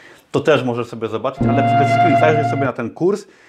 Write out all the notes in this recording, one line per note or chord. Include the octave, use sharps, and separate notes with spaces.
A#2 C#3 B3 F5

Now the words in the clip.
To też możesz sobie zobaczyć, ale przede wszystkim zajrzyj sobie na ten kurs.